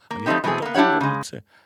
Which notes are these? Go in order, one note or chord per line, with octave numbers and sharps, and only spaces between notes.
A#3
F3 G3 A3 C4 D#4 G4
B2 E3 G3 A3 C4 G#4
A#3 B3
D4 E4 G4 C#5 F#5
C#3 G#3